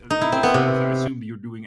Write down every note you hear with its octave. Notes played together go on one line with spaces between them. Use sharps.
D#4
E4
C4
B3
C3